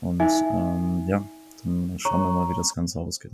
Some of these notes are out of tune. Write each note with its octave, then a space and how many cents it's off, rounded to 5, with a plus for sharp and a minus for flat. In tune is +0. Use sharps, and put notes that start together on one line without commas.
D#4 +40 E5 -5 G#5 -10
C#5 +0 A#5 +0 C#6 +0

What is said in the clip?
Und ähm, ja, dann schauen wir mal, wie das Ganze ausgeht.